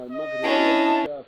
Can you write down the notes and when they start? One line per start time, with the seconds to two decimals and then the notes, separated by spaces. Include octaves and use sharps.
0.11 D#5
0.43 C#4 D4 E4 A5